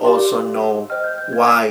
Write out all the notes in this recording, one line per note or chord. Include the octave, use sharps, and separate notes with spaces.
G4 D5 F5 C6
C5 D#5 G5 F6
G6
G6
G#6